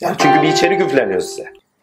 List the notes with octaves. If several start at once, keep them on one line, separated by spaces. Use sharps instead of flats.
F4 G4 G5